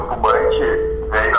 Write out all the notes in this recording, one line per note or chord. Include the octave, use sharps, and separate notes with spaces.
A4
B4
A4